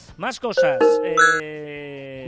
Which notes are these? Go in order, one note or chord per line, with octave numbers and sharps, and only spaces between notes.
C5
D#4 A#4
E6 F#6 G#6